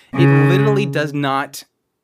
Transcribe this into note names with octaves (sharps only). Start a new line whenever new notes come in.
C#3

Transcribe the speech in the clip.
it literally does not